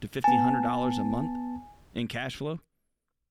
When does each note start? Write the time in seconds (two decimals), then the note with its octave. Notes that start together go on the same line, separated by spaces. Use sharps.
0.24 B3 G#5 A5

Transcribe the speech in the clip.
to fifteen hundred dollars a month in cash flow?